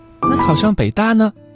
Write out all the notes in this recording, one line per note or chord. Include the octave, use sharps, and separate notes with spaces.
F#1 E2 E3 D6
B5